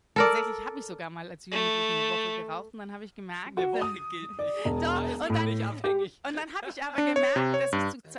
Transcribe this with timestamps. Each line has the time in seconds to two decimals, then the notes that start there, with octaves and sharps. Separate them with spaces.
0.16 A4 A#4 D5
1.52 A3
3.57 F#4
3.82 D#6
4.39 D5
4.65 E1
5.30 A2
5.84 G4
6.98 D4
7.16 C#5
7.36 C3
7.54 C#5
7.73 G2